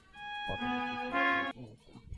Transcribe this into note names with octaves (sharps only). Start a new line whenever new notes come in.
G#5
B3
C4 C#4 F4 C#5